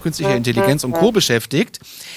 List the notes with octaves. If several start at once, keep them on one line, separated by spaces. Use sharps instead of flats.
G3
G3
E3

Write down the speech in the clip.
künstlicher Intelligenz und Co. beschäftigt,